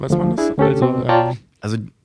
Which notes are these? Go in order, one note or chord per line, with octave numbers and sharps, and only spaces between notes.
D2 F3
D4 E4 G#4
D2 C#4 G4 A4
B2 C4
F4 C#5 D5 G5 A5 A#5